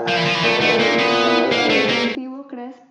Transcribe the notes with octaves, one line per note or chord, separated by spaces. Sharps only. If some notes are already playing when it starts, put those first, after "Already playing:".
Already playing: A#2
F3
E3
F3
E3
A#2 A3
B2
A3
A#2
A#3
B3
C3
B2 A#3
A2
A3
G#2
G2 A#3